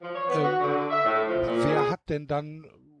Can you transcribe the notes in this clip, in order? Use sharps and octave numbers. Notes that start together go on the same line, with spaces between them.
F3
C#5
B3
F#4
D3
E5
A2
F3
A#2
G#4